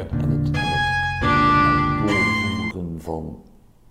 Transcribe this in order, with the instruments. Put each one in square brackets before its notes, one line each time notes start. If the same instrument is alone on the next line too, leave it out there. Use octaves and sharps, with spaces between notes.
[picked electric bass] E1 A#2 D3
[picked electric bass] F1 [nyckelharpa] G#5
[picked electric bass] G1 C#2 A#2 [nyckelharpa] D4 G4
[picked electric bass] A2 [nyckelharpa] C6